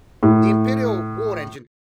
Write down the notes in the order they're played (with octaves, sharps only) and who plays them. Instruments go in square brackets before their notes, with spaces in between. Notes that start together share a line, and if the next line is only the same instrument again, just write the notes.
[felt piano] A2